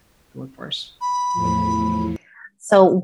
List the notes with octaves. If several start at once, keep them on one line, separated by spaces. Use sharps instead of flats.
B5
E2 A2 F3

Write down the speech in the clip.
the workforce. So